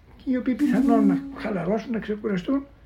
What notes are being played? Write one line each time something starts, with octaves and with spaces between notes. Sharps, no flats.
D4
B3
C4
C#4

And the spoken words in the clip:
οι οποίοι πιθανόν να χαλαρώσουν, να ξεκουραστούν